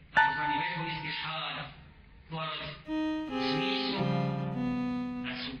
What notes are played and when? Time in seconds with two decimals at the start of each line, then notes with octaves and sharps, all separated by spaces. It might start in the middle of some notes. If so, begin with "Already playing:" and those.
0.17 A5 A#5 F#6 A6
2.87 D#4
3.30 C4 G4 G#4
3.92 C#3 F3 G3
4.54 B3